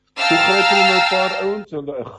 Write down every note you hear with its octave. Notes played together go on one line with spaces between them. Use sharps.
F5 G5 A5 A#5 E6 F6